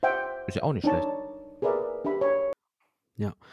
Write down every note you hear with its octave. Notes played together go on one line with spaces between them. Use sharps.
C5 E5 F#5 G5
D4 D#4 C#5 A5
G#4 A#4 B4 D5 E5
D4 G4 E5 B5
C#5